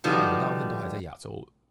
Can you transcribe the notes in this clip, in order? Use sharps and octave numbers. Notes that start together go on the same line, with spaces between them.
D3 F3 G3 B3 D#4 F#4